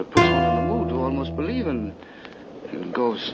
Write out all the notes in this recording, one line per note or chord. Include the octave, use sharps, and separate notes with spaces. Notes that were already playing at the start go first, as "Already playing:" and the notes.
E2 F4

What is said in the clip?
of puts one in the mood to almost believe in ghosts.